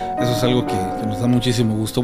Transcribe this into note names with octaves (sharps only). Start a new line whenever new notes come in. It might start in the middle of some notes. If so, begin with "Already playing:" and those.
Already playing: F#1 F#4 F#5
D3 D#4 D#5
D3 D4 D5
F#2 F#4 F#5
C4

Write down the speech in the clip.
eso es algo que, nos da muchísimo gusto.